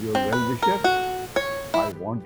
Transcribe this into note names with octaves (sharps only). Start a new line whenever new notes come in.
C4
B4
A#4
F#4
C#5
E4